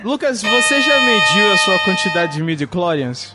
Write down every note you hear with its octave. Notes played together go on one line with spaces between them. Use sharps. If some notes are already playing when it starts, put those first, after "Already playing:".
D#5 A5